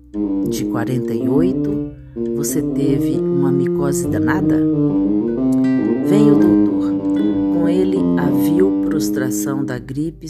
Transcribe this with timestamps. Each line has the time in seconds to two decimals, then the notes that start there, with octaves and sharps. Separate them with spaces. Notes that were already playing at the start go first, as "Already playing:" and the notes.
0.14 G#2
0.24 G2
0.44 A#2
0.57 G#2
0.88 A#2
1.20 C3
1.52 D3
2.16 A#2
2.48 C3
2.59 D3
2.70 C3
2.81 D#3
2.88 D3
2.94 D#3
3.12 F3
4.04 D3
4.10 D#3
4.37 D3
4.41 D#3
4.73 D3
4.89 G2
5.05 G#2
5.21 A#2
5.37 C3
5.79 G#2
5.87 A#2
5.95 C3
6.03 D3
6.34 G#2
6.67 G2
6.99 G2
7.18 G#2
7.30 G2
7.63 G2
7.95 F2
8.19 F2
8.28 G2
8.59 G2
8.91 G#2